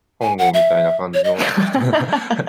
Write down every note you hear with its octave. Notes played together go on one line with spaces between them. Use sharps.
G#5
F#5
E5
C#5
D#5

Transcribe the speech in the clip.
本郷みたいな感じの、この